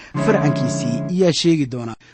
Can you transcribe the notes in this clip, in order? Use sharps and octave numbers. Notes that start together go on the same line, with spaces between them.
D3 F3 G#3 C#4 E4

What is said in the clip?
Farcankiisii yaa sheegi doonaa